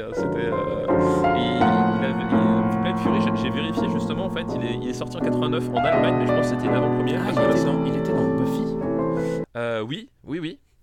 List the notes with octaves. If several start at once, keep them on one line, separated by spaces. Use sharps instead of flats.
B4
F#2 D3 F3 G#3 A#4
C5
F#2 D3 F3 G#3 C5
F5
A2 F3 A#3 F#5
A2 F3 A#3
A2 F3 A#3
A2 F3 A#3
B2 G#3 B3 D4
B2 G#3 B3 D4
F5
E5
B2 G#3 B3 D4 D#5
D5
B2 G#3 B3 D4
C3 E3 A3 C#4 D5
C3 E3 A3 C#4
C3 E3 A3 C#4 C#5
C5
B4